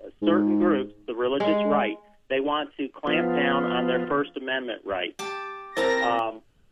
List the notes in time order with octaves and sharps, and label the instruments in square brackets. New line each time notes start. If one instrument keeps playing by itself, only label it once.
[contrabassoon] G#2
[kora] G#3
[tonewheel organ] F3 B3 F4
[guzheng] G4 A5
[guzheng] C4 A5 A#5 [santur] E4 A#4 [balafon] C5 [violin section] A#6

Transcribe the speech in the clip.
certain groups, the religious right, they want to clamp down on their First Amendment rights. Um,